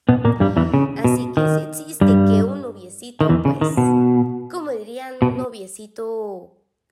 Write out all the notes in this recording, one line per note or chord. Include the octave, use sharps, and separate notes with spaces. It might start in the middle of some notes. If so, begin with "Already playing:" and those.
B2 B3
A#2 A#3
G2 G3
E2 E3
C#3
B2
D#3
G2 G3
D#3
E2 E3
C#3
D#3
B2
B2